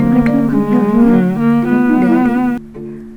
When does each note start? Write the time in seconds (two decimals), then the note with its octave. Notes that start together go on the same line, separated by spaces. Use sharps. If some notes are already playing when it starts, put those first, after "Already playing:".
Already playing: A#3
0.11 B3
0.32 C#4
0.51 G#3 C#4
0.70 B3
0.90 A#3
1.10 F#3
1.39 A#3
1.68 G#3 B3
1.88 D#4
2.08 E4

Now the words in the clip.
mereka tuh ngambilnya dari